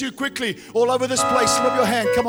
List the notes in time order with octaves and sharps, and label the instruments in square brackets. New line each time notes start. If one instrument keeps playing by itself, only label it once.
[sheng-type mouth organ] B3 C#4 E5 [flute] D#6
[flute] B4 [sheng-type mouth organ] C#5 B5